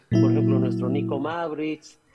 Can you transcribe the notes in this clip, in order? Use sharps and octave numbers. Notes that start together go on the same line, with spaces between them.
A#2 F#3 E4